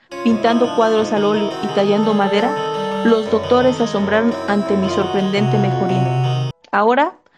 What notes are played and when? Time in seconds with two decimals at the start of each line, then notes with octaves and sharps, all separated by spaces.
0.11 C#4 F4
0.29 G#2
0.38 E4
0.46 F3
0.53 D#4
0.63 F3 D4
0.81 F3 D4
0.99 G#2 D#4
1.16 D#3 D#4
1.33 D#3 E4
1.51 C4 F#4
1.61 G4
1.68 D#3 G#4
1.86 D#3
1.94 A4
2.03 G3 G#4
2.21 G3 A4
2.38 C4
2.56 D#3
2.74 G3
2.92 G3
3.08 G3
3.26 F#2 A#4
3.43 D#3 B4
3.61 D#3 A4
3.79 G#3 A#4
3.97 F#2 A4
4.05 A#4
4.14 F#2
4.22 D#4
4.32 C4 E4
4.48 C4
4.58 E4
4.66 F#2
4.78 E4
4.84 D#3 F4
5.01 D#3 F#4
5.19 G#3
5.36 C3 F#4
5.54 F2
5.72 F2
5.89 C3
6.06 C3
6.24 D#3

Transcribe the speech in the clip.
pintando cuadros al óleo y tallando madera, los doctores se asombraron ante mi sorprendente mejoría. Ahora